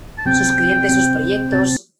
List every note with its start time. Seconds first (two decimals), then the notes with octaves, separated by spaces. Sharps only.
0.18 A5
0.25 C3 F#3 C4 G5
0.89 C3 F#3 C4
1.53 C3 F#3 C4 A5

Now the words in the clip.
¿Sus clientes? ¿Sus proyectos?